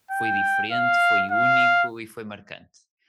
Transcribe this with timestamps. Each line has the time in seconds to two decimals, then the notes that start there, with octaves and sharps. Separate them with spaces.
0.11 G5
0.72 F5
1.31 F5